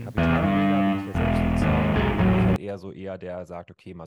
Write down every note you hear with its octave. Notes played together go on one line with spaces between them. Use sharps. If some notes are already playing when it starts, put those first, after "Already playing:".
E2
G2
E1
D#2 G#2
F1 B1 G#2
D#1 A1 A2 F#3